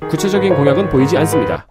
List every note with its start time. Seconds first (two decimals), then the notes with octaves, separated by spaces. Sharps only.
0.02 D#3 G#4
0.18 D#3 F#4
0.34 G#2 B4
0.51 G#2 C#5
0.67 D#3 C#5
0.83 D#3
0.99 G#2
1.16 G#2
1.32 D#3 B4